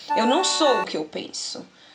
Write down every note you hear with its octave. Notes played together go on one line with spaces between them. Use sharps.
D4 A5
F#4
D4 A5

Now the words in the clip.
Eu não sou o que eu penso